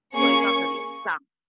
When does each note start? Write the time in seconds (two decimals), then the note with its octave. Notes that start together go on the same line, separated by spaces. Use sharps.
0.15 A#3 C#4 G#4 C#6